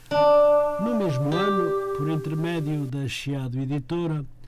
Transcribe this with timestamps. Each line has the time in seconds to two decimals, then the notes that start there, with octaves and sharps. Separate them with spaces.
0.11 D4
1.32 G4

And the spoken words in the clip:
No mesmo ano, por intermédio da Chiado Editora,